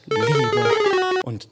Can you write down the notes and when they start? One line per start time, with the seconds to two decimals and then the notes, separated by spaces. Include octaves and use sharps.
0.11 A4
0.23 A#4
0.35 A4
0.53 G#4
0.65 A#4
0.73 A4
0.80 G#4
0.86 G4
0.93 F#4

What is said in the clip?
Liebe und